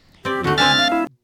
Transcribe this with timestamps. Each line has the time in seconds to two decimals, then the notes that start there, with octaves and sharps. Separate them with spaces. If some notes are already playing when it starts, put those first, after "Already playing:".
0.25 C4 G4 D5
0.44 D3 A3 F#4
0.58 C4 D4 E5 G#5 F6 A6
0.78 F5
0.92 E4